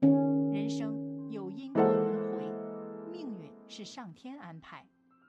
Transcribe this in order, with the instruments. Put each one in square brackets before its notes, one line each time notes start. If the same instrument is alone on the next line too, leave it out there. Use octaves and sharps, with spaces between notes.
[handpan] D#3 C#4
[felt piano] E3 G#3 A#3 A4 C5 F#5